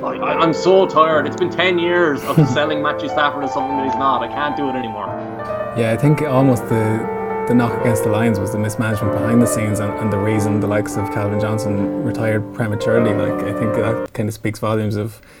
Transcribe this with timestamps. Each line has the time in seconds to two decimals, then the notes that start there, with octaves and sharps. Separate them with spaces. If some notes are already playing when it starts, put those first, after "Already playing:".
Already playing: C2 C3 D#3 F#3 C5
0.12 C5
0.20 A#4
0.27 A4
0.34 A#4
1.11 A2 F#3 A3
1.77 A4
2.38 G4
2.43 A2 A3 A4
2.65 C5
2.88 D5
3.09 F#5
3.42 G5
3.51 A5
3.60 G5
3.69 A5
3.74 A2 A3 G5
3.88 A5
3.97 G5
4.06 A5
4.15 G5
4.24 A5
4.33 G5
4.43 A5
4.52 G5
5.06 C2 A#2 A3 D#5
5.39 D5
5.49 D#5
5.60 D5
6.05 A4
6.38 C2 A#2 F#3 G4
6.59 A#4
6.71 A4
7.03 A4
7.17 G4
7.30 A4
7.69 A2 F#3 A3 A#4
7.80 C5
7.89 A#4
8.92 D5
9.01 F#2 D3 F#3 A3 C5
9.23 D5
9.40 D#5
9.44 D5
9.88 A4
10.11 A4
10.32 D2 D3 G3 G4
10.91 G4
10.98 A4
11.31 C5
11.65 G2 D3 G3
12.72 A#4
12.80 C5
12.88 D5
12.96 D2 D3 F#3 D#5
13.17 C5
13.29 D5
13.50 D5
13.62 C5
13.75 A#4
13.83 C5